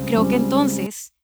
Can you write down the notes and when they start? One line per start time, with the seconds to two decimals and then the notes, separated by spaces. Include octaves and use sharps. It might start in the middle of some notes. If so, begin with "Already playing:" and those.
Already playing: C#2 C#3 G3 C4
0.14 C#2 C#3 G3 C4